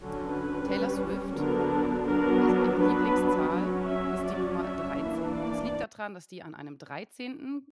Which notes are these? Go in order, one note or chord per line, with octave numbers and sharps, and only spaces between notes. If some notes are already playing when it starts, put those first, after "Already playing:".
Already playing: D3 F#3 C#4
B4
G3 C#4
D3 F#3 B3 D4 A#4
F#3 B3 D4 A#4
F#3 B3 D4 B4
F#3 C#4
E5
F#3 C#4 D5
E5
E3 A#3 D4
D5